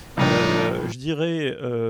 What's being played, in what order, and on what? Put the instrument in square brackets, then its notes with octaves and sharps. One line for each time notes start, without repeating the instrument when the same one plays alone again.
[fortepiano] C#2 G2 [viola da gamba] F3 [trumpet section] D4 D#4